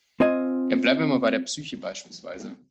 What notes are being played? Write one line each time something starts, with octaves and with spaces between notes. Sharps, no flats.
C4 F4 D#5 G#5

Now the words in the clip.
Ja, bleiben wir mal bei der Psyche beispielsweise.